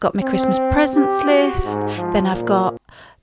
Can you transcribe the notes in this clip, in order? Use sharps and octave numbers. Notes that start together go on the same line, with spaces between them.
C4
G4
F#4
G#2
F3
A#2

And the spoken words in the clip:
got my Christmas presents list. Then I've got